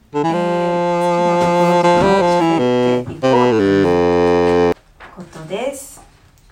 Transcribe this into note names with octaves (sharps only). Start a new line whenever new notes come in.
D3
E3
F3
F3
G3
F3
E3
B2
C3
B2
A2
G2
F2